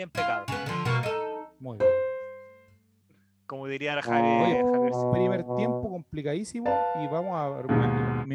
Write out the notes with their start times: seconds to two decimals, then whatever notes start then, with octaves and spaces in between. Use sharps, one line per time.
0.15 E4 F4
0.48 C#3 B3
0.66 D3 F3
0.85 B2 A#3 F#4
1.03 D#4 A4
1.80 C5
4.06 A#2
4.50 B3
4.91 B2
5.47 B2
6.66 B4 D5 F5 A5
7.69 D#2 G#2 B2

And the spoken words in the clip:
en pecado. Muy bien. Como diría Javier, Oye, Javier. primer tiempo complicadísimo y vamos a me- me